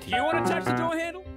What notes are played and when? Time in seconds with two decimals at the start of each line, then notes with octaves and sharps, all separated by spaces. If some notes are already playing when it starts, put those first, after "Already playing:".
0.13 F#5
0.33 A#2
0.45 F#3
0.66 B2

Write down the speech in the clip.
Do you want to touch the door handle?